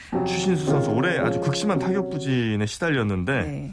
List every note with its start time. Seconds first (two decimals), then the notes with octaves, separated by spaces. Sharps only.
0.12 F2 C3 F#3
0.67 C3 D#3 G#3 C#4 F4
1.21 F3 G#3 C#4 F4
1.75 C3 F#3 C#4